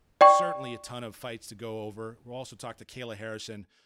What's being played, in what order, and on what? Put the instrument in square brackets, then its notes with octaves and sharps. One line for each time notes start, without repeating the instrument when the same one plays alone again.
[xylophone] D5 G5 C#6